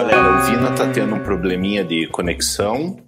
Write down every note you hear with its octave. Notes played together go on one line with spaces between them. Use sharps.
C3 F#4 C#5 G5 C#6 D#6 D#7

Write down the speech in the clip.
Galera, o Vina tá tendo um probleminha de conexão.